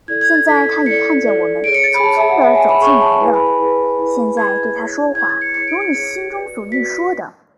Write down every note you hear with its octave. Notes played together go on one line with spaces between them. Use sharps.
E4 A4 D5 G#6
G#6
A6
E4 A4 D5 B6
E4 A4 D5 C#7
E4 A4 D5
G#4 C#5 D7
C#7
A6
B5
G#4 C#5 A5
E5
F#5
G#4 C#5 E5
G#5
B5
G#4 C#5 C#6
A5
E4 G#4 B4 G#5
B5
B5
E4 G#4 B4
E4 G#4 B4
E4 G#4 B4 G#6
E4 G#4 C#5
E4 G#4 C#5 G#6
A6
C#7
E4 G#4 C#5 C#7
D7
C#7
E4 G#4 C#5 C#7
F#4 B4 D5
F#4 B4 D5 B6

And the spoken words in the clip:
现在他已看见我们，匆匆地走进来了。现在对他说话，如你心中所欲说的，